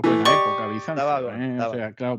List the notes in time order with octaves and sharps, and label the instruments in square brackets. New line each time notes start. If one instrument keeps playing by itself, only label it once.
[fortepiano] E3 A3
[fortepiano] G4 D5 D#5 [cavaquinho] C#6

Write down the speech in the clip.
buena época Bizancio. ¿eh? o sea, claro,